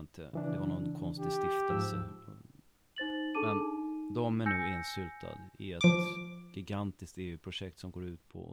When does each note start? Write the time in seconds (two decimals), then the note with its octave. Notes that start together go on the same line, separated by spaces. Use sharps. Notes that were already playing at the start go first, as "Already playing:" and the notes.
0.33 C#3 E3 D4
1.20 G4
1.70 G#2 F3 E6
2.96 D#4 C5 A6 F#7
3.35 D4 G#4 A4 A5 D6 D#7
3.61 D#4
4.46 G#5 E6 G6 A#6 C#7
5.81 F3 D6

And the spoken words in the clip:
inte. Det var någon konstig stiftelse. Men de är nu insyltad i ett gigantiskt EU-projekt som går ut på